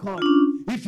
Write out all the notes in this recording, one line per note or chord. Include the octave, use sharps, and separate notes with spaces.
C#4 D4 F4